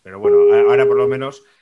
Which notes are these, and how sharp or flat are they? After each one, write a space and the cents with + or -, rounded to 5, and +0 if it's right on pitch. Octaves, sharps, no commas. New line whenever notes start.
G#4 -25